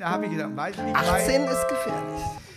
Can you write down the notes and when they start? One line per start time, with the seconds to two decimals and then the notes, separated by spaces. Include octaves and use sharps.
0.10 G#3 D#4
0.78 F2 D3 A3 D4 G5
0.97 F3 A4 D#5 E5 G#5
1.47 C5 D6 E6
1.88 D#3 C#4 G#4 G#5